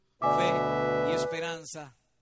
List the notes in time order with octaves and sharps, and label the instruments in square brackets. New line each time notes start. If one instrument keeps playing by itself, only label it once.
[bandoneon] D2 B2 E5 [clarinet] B4 [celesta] D5 G#5 D6